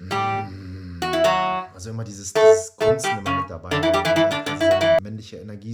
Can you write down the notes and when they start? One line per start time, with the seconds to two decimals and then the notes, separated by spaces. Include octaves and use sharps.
0.11 G3 G4
1.02 F#4
1.13 E4
1.24 F#3 F#4
2.35 A3 A4
2.81 A3 A4
3.04 G3 G4
3.26 C#3 C#4
3.71 D3 D4
3.83 E3 E4
3.93 G3 G4
4.05 E3 E4
4.16 E3 E4
4.31 D3 D4
4.46 D3 D4
4.61 E4
4.71 F#4
4.81 E3 E4